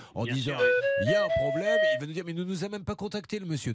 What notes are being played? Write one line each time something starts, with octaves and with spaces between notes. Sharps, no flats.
B4
C#5
D#5
E5
D#5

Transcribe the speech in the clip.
en Bien disant sûr, oui. il y a un problème. Il va nous dire mais nous nous a même pas contacté, le monsieur.